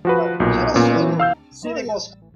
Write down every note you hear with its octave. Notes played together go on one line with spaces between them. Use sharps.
F3 F#4 B4
B1 A#2
A#2 B3 C#4
E3
F5 E6 G6